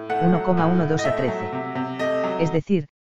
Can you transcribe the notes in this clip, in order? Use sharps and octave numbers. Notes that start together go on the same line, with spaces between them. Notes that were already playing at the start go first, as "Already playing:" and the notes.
Already playing: A2
A3 F#5
F#3
A2
A2
D#5
A3 E5
F#3
C3
C3
A3 D#5
F#3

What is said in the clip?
1,12 a 13. Es decir,